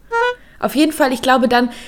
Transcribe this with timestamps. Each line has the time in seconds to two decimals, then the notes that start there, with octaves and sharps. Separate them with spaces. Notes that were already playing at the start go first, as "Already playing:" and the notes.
0.12 A#4
0.21 B4